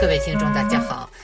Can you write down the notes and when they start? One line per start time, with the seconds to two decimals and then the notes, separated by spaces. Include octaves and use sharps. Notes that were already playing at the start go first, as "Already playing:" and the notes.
Already playing: C#5
0.34 G#3
0.71 A#3